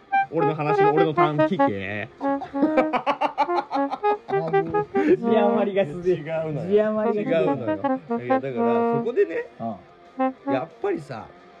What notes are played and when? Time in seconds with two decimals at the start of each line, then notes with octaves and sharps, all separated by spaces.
0.13 G5
0.40 G#4
0.69 G#4
0.77 G4
0.84 G#4
0.97 G4
1.18 F4
1.39 D#4
1.59 C#4
2.22 C#4
2.54 C#4
2.64 D#4
3.48 F4
3.76 C#4
4.04 G#4
4.32 G4
4.53 G4
4.74 G#4
4.95 G4
5.16 A#3
7.04 A#3
7.25 C4
7.46 C#4
7.67 D#4
7.84 C#4
7.88 C4
8.10 A#3
8.30 C4
8.51 A#3
10.19 C4
10.47 C#4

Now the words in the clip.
俺の話の俺のターン聞け。なんで字余りがすで違うのよ。違うのよ。いやだからそこでねうん。やっぱりさ